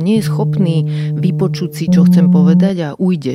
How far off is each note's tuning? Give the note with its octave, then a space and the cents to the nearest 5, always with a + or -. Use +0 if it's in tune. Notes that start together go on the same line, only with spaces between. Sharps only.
D3 +45
F3 +45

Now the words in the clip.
nie je schopný vypočuť si, čo chcem povedať a ujde.